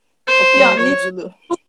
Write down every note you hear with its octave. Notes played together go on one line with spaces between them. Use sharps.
C5
C#5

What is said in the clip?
Okuma ya yolculuğu.